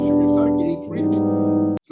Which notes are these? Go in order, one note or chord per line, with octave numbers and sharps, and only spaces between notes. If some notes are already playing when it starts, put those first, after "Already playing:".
Already playing: E2 B2 G3 B3 D4
G#2 E3 G3 B3 D#4